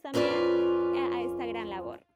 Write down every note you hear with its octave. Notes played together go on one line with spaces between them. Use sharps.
F2 C#4 F4 B4 D5